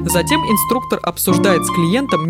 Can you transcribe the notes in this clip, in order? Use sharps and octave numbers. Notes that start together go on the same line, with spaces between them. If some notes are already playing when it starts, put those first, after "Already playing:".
Already playing: D#2 D#3 G#3 C#4 F4
A#5
B5
C6
A#2 F#3 A3 D4 F4 C#6
D6
C6
C#6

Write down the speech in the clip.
Затем инструктор обсуждает с клиентом